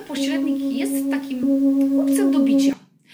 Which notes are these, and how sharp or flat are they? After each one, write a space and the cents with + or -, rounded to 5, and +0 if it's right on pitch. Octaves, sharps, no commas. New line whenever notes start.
C#4 -20
C#4 -20